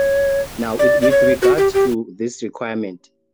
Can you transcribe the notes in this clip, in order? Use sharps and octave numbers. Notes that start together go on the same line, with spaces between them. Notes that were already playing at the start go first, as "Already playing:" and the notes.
Already playing: C#5
D5
D5
C#5
F#4
G4
G4